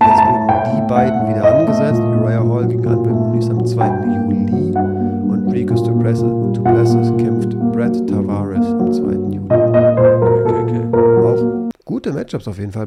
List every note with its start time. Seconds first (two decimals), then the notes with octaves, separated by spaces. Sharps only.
0.01 A3 A5
0.10 A#5
0.18 A5
0.25 A2
0.49 A2 G5
0.72 A3
0.96 A3 F#5
1.19 A2
1.43 A2 D#5
1.67 A3
1.91 A#2
2.14 A3
2.39 A#2
2.62 F#3
2.86 A#2
3.09 A3
3.33 A#2
3.57 F#3
3.81 G2 G5
4.04 A#3
4.28 G2
4.52 F#3
4.75 G2 F#5
4.99 A#3
5.23 G2
5.47 F#3
5.70 A#2
5.94 A#3
6.18 A#2
6.42 G3
6.65 A#2 F#5
6.90 A#3
7.13 A#2
7.36 G3
7.61 A#3
7.84 F#3
8.08 G2
8.31 D3
8.55 A#3
8.79 F#3
9.03 G2
9.27 D3
9.50 A#2 D#5
9.73 A#3 D#5
9.97 A#2 C5
10.22 F#3 A#4
10.45 A#2 A4
10.69 A#3
10.93 A#2 A#4
11.16 F#3
11.40 A#3